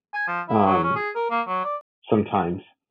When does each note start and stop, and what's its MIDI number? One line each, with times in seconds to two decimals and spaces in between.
0.14 0.27 80
0.28 0.41 53
0.48 0.63 64
0.65 0.80 54
0.84 0.94 61
0.96 1.10 68
1.16 1.27 70
1.30 1.41 58
1.48 1.64 54
1.64 1.76 74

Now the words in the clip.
Um. Sometimes,